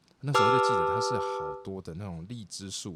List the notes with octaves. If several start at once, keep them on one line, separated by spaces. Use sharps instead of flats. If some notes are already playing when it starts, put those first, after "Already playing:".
G4 B4 A5 D6 E6 F6